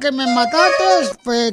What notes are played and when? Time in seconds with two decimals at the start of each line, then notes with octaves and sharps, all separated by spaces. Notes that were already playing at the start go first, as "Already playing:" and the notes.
0.25 F5
0.57 D#5
0.66 C#5
0.76 D#5
0.89 C#5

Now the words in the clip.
que me mataste, pues,